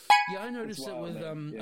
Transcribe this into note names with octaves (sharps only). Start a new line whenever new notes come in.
G#5 B5 C#7 D#7